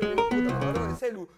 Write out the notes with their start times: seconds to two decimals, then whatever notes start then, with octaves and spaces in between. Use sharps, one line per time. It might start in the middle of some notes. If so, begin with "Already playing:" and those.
0.02 G#3
0.18 A#4
0.31 B3
0.49 C2
0.61 C#3
0.75 E2